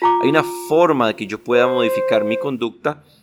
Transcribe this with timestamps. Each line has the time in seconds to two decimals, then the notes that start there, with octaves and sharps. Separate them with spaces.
0.02 F4 A#5 D6
1.52 C5